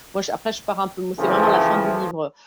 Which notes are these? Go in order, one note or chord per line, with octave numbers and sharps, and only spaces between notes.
C#3 E3 F3 A3 C4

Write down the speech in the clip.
Moi, je, après, je pars un peu, c'est vraiment la fin du livre.